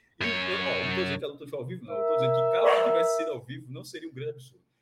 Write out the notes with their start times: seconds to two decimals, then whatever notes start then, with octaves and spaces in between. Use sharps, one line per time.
0.21 F#2 C#5
1.90 A#4 E5